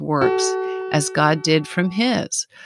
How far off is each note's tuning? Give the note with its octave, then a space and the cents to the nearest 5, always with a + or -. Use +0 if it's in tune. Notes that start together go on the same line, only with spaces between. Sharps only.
F#4 +30 A4 -15